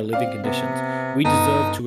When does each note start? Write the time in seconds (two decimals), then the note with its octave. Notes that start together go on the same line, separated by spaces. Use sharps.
0.13 C4 D5 F5
0.44 C3 B3
1.25 G1 B3 D#4 A5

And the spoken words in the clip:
living conditions. We deserve to